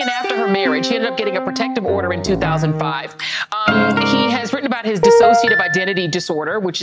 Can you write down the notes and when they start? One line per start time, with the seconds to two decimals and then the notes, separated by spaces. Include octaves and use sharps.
0.01 F#5
0.24 G4
0.65 C4
1.22 C4
1.88 F#2
2.26 A1
2.44 D#3
3.68 G#2 C#3 F#3 C5 F5
3.97 A#4 D5
5.03 A#4
5.23 F5
5.48 A6